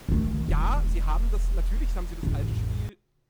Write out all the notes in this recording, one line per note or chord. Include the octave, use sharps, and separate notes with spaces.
D#3 A3
E1
A1 F2